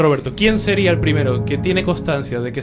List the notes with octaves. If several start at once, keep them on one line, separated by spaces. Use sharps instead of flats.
A1 F2 C#3 G#3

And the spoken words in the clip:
Roberto, quién sería el primero que tiene constancia de que